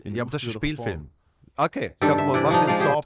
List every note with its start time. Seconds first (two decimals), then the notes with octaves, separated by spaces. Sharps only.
2.01 G2 D#3 G3 A4
2.18 E5
2.34 C3 E3 D5
2.50 F3 D4 D#4
2.67 F3 G#3 D5 F5
2.80 G4 G#4 C5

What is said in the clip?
In ja, aber das ist ein Spielfilm. Okay, sag mal, was in Saw Porn.